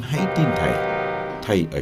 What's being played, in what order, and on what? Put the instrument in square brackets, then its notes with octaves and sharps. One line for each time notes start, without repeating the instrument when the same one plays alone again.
[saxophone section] D#3 F#3 B3 D#4 G4 F5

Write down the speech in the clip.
hãy tin thầy. Thầy ở